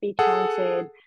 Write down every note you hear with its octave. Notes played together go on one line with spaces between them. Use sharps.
G#4 A4 F#5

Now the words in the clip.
be counted,